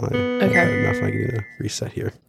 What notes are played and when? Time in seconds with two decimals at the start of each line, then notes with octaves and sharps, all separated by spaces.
0.14 B3
0.53 A6 B6 C7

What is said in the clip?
I, I've Okay. had enough. I need to reset here.